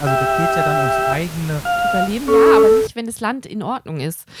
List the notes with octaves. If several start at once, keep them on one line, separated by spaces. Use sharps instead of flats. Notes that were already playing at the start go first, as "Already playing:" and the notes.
G4 E5
F5
C#4 A4